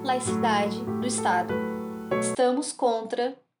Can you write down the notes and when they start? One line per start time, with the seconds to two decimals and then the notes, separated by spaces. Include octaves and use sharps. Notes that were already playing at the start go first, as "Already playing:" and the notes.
Already playing: A2 F#3 A3 A4
0.25 A2 F#3 A3
0.87 A2 F#3 A3 G4
1.18 A4
1.49 A2 F#3 A3 B4
2.11 B2 F#3 A3 C#5